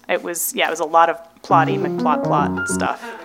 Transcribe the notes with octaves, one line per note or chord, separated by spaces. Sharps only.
C#3
G3
F3
B3
C#4
D#3
F#2
F6
F#2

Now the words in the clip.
It was yeah, it was a lot of plotty McPlot plot stuff.